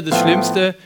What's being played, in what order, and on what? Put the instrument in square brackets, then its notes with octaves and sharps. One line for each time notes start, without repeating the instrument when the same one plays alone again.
[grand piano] A2 F3 B3 E4 F5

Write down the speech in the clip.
das Schlimmste,